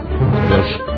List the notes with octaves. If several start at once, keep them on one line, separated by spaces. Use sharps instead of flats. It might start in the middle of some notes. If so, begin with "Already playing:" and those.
C3
G2
G#3